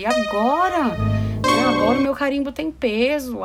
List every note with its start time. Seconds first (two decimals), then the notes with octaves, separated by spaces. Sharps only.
0.10 D#5
0.93 G#1 A3
1.44 F#2 B2 D4 C5 C#6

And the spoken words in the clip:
E agora, né? Agora o meu carimbo tem peso.